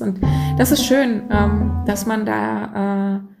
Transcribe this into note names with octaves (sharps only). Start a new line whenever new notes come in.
E2 D3 C4
A3
B3
E2 D3 A3
B3
G3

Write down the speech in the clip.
Und das ist schön, ähm, dass man da äh,